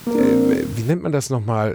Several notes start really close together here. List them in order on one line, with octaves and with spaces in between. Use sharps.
A#3 A#4 D4 C4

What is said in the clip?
äh, wie nennt man das nochmal?